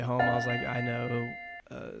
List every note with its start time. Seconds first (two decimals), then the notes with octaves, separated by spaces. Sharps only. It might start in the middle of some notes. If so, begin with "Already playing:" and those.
0.19 F5 A6
0.50 C7 F7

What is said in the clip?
home, I was like, I know uh,